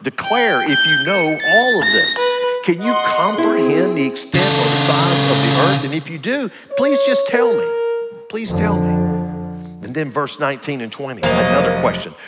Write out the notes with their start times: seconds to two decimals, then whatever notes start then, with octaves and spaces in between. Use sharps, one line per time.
0.24 G5
0.69 G6
1.08 C#7
1.42 A6
1.83 A#6
2.19 B4
2.81 D#5 F#5 C6
3.38 C4 E4 G#4
4.34 C#3 A4
6.70 C#5
7.33 A#4
8.46 F2 D3
11.23 F1 F#3 A#3 C5 D#5 F7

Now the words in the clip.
Declare if you know all of this. Can you comprehend the extent or the size of the earth? And if you do, please just tell me. Please tell me. And then verse 19 and 20, another question.